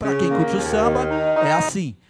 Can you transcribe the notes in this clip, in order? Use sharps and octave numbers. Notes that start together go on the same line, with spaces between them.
C#3
A#3
D#2
D#3
D#4
D#4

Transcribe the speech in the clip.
Para quem curte o samba, é assim,